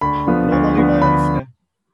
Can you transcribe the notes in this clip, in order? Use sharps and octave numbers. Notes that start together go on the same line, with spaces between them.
D2 B5
D3 F3 B3
D2
D3 F3 B3
D2 B5